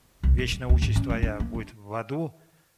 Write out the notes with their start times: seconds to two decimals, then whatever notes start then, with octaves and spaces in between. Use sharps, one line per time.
0.23 C2
0.38 D#1
0.52 G3
0.69 D2
0.82 G#2
0.96 C#4
1.10 A3
1.23 D4
1.40 A#3
1.55 D4